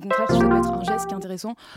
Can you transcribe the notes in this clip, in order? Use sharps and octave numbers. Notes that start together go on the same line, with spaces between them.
C5 E5
C2 C3 F3 A#3 F4
G4
F4
G4